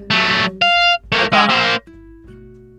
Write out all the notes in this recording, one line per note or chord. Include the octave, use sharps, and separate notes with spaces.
F#3 A3
F5
A3 A#3
G#3
A#3 C5